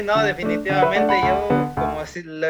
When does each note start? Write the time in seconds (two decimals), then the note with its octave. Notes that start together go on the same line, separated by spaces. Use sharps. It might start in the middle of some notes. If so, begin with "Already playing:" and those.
0.15 D3
0.42 A3 D4
0.69 D3 D5
0.77 F#5
0.82 B4 E5
0.95 A3 D5 F#5
1.01 D4
1.09 F#5 B5
1.22 D2
1.50 D3 B3
1.77 D2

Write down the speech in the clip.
no, definitivamente yo, como lo